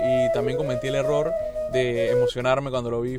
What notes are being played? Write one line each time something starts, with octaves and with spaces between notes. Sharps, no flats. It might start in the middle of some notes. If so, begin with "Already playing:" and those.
Already playing: E5
G#4
A4
B4
C#5
D#5
D#5
D#5
E5
D#5
E5
D#5
D#5
E5
C#5
B4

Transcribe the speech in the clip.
Y también cometí el error de emocionarme cuando lo vi.